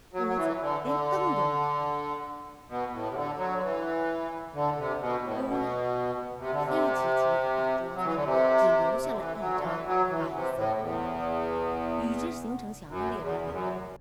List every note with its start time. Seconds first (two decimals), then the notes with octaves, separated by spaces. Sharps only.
0.13 F#3
0.27 F#3
0.36 E3
0.60 D3
0.83 D3
2.68 B2
2.92 A2
3.10 C3
3.15 D3
3.37 F#3
3.54 D3
3.62 E3
4.54 D3
4.76 C3
5.00 B2
5.24 A2
5.46 B2
6.39 C3
6.51 D3
6.63 C3
7.95 F#3
8.05 E3
8.14 D3
8.25 C3
9.01 C3
9.10 D3
9.17 E3
9.40 F#3
9.54 D3
9.63 E3
9.86 F#3
10.10 E3
10.33 C3
10.56 A2
10.79 E2
12.87 F#2
13.19 E2
13.40 E2
13.49 F#2